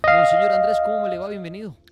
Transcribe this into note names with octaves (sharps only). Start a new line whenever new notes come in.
D#5 F5